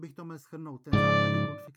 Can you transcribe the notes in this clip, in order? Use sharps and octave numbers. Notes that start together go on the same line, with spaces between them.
G#2 C#3 F3 D5